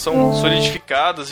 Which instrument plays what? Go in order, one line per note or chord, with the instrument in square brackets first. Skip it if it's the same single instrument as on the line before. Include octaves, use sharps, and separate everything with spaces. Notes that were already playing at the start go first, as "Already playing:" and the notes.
[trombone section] D3 A3 C4